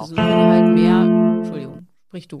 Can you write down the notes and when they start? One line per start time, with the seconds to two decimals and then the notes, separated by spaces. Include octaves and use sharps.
0.18 F3 A3